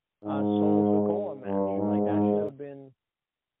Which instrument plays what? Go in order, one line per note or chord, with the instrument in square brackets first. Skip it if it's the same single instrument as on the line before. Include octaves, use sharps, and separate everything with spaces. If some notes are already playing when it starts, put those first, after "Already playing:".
[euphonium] G#2
G2
G#2
G#2